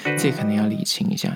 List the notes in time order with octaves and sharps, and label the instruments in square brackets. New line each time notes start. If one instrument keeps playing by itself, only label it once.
[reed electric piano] D3 D4 [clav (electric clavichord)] F#4 B4 C5
[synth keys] E3 F3
[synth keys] G3 [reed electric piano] D#5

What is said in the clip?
这可能要理清一下。